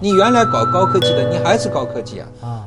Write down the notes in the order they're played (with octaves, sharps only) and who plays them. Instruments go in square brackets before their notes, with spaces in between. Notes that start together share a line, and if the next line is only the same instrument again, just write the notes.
[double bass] G#2 B2 [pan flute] E6
[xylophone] B4 [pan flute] D5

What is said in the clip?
你原来搞高科技的，你还是高科技啊。啊。